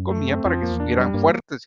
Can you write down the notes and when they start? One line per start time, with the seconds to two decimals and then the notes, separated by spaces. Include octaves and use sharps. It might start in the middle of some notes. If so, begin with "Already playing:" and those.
Already playing: F#2
0.11 A3
0.28 C4
0.45 F2 F3
0.62 A#3
0.71 E2
0.80 D4
0.97 F2 G3
1.14 G2 A#3